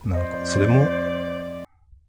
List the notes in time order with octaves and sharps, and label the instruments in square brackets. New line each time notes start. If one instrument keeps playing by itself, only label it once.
[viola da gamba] F2 D5 [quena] C5 [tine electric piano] D#5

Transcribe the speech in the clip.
なんか、それも。